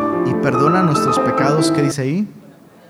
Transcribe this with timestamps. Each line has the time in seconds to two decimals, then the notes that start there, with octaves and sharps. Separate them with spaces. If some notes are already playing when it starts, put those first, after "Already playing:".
Already playing: A2 D4 C#6 D6
0.13 F3
0.33 A3
0.54 F3 D#6
0.67 E6
0.75 D#4
0.80 D#6
0.94 A3 E6
1.08 D#6
1.17 C4
1.37 D#3 E6
1.58 E4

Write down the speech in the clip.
y perdona nuestros pecados. ¿Qué dice ahí?